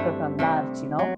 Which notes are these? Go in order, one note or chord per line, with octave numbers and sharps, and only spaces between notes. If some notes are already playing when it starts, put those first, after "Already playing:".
Already playing: G2 D3 G3 A3 C4 D4
C3 G3 A3
F#3